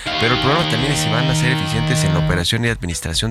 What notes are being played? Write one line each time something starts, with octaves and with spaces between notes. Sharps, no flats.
D#3 F5